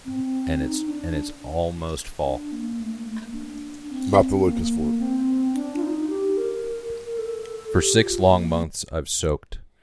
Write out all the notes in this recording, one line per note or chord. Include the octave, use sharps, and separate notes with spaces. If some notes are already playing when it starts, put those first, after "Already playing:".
C4
D#4
D4
D4
A#3
A3
A#3
A3
A#3
D4
C4
A#3
A#3
A#3
C4
D4
F4
D#4
G4
A#4
A#4
A4
G4
F4
A#3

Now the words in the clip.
and it's and it's almost fall. Not the Locust Fork. For six long months, I've soaked,